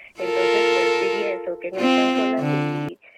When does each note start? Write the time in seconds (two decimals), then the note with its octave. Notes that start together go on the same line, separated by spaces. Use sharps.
0.20 F4 A4 A#4
1.76 C4 F4
2.39 D3